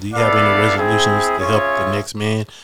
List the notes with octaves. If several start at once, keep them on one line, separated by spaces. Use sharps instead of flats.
B3 E4 A4 D5 F5
C4 E4 G#4
C#4 F4 G#4 C#5 E5